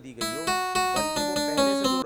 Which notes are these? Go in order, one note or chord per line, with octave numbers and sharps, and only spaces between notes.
E4
F#4
F#4
D#4
D4
D4
C#4
C4